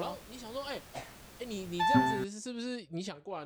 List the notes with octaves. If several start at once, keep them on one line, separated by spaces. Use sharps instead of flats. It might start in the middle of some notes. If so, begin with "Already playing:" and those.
A5
C3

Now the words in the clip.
然后你想说，哎，哎，你你这样子是不是你想过来？